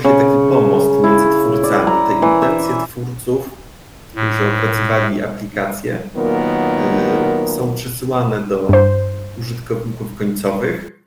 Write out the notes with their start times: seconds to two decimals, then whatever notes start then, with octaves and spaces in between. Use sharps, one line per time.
0.05 C#3
1.04 E4
1.64 D5
1.87 A#5
2.22 E3
2.42 E5
4.16 A2
6.16 A#2 D#3 F#3 A#3 B3 A#4
8.69 G2 C5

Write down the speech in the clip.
się taki pomost między twórcami. Te intencje twórców, którzy opracowali aplikacje, y, są przesyłane do użytkowników końcowych